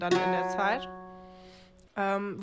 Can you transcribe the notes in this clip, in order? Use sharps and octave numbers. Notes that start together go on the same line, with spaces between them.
F#3 F#4